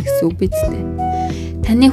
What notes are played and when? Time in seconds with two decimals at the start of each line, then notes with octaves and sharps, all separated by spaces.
0.06 C#5
0.52 D#5
0.98 F#5